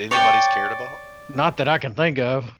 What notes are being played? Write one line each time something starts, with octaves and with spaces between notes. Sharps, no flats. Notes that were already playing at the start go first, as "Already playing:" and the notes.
C#5 D5 G5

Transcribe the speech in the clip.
anybody's cared about? Not that I can think of.